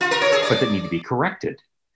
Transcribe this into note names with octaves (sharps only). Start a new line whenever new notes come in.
F4
A#4
C#5
G#4
D5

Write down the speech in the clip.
but that need to be corrected.